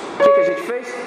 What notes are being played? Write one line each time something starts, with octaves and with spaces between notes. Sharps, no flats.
C#5